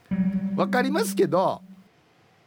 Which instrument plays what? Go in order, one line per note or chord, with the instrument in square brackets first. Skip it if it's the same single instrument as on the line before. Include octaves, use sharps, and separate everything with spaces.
[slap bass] F#3 G3